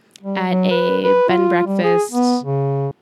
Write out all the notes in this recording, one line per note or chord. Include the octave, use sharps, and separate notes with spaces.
G3
F#3
B4
B4
F4
G3
G#4
B3
C#3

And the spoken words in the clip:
at a bed and breakfast